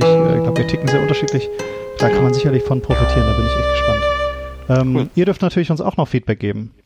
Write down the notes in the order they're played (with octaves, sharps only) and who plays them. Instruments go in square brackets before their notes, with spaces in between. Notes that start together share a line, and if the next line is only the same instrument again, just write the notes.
[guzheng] E3
D#5
G#4
C5
G#4
[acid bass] C2 [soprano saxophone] D5